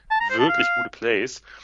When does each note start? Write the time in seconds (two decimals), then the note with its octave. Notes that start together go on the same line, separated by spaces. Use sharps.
0.11 A5
0.20 A#5
0.30 C5
0.40 A5
0.49 F5